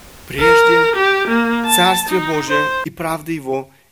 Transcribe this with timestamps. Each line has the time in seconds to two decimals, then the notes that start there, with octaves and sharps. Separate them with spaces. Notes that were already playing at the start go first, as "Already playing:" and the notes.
0.39 A#4
0.95 G4
1.27 A#3
1.65 A5
2.09 D#4
2.48 C5